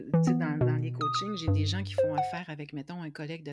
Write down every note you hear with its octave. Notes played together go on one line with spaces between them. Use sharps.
E3
B3
B2
D#6
D#6
G2
C5
F#5